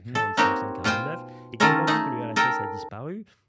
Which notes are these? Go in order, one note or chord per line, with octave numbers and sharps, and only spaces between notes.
A4
A#3 C4 D#4 F#4 G4 C#5
B2 F4 C5 G5 G#5
D#3 C#4 F4 A4 A#4 C#5
A3 D#4 G#4
A4 A#4 G5